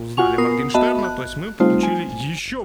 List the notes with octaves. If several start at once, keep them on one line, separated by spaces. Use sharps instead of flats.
F4 F#4 F#5 G#5 C#6 F7
B3 A#4 D#6 C7
B3 F#4 D#5 E5 A5 B5
F#6
G3 A3 C4 D#4 F4 C5
G#5